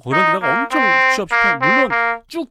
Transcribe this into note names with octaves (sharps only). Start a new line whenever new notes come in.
D#4
A#3
C4
A#3
C4
A#3